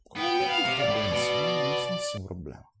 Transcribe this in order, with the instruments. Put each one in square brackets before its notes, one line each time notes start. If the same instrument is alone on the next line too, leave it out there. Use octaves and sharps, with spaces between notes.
[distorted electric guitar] B3 [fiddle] G5
[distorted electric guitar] B3
[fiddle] F5
[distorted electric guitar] C3
[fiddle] D5
[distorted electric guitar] A2
B2